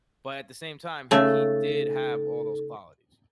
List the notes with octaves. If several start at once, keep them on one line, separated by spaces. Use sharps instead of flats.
C#3 A3 D#4 A4